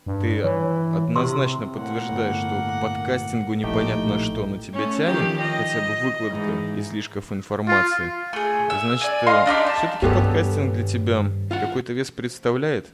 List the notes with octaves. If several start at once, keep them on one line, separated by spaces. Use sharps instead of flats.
G2
E3 C#5
C3 C6 E6
A2 A#3 F#5
G1 A2
A#1 A2 A3 D#4 G4 G5
A3 C#4
D#3 F3 G4
D#5
G#2 E3
F4
A3 G#4
E5 E6
D5 G#5
D#5 F5 C6
D4 D#4 F4 G4
A5
G2 D#3 G3 B3 C#4 G4 A4
F4 F5 F#5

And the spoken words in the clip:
ты однозначно подтверждаешь, что к подкастингу непонятно что, но тебя тянет, хотя бы выкладка излишков информации, значит, э, все-таки подкастинг для тебя какой-то вес представляет?